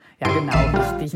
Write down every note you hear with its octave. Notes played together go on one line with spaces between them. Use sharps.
G2 E4 C6 D7
A#1 D#3 E5 A6 C7 D#7
G3 F4